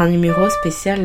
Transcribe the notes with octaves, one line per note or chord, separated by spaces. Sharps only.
D5